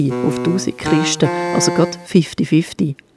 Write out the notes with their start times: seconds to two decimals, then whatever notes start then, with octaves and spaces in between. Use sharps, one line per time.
0.11 B2
0.85 D#3
1.23 F3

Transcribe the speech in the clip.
auf 1000 Christen, also gerade 50-50.